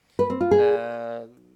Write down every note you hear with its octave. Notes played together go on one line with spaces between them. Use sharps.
B4
C4
F4
G#4